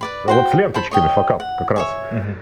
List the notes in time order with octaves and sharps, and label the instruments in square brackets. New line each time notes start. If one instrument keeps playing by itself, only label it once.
[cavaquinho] B4 D5 B5
F#4 C5 G5
C5 A5 B5
C#5 D#5 G5
F#5
C#5 E5 G#5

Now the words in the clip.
Вот с ленточками факап как раз. Угу.